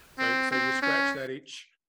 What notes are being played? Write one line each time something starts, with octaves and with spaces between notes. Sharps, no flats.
C4
C4
C#4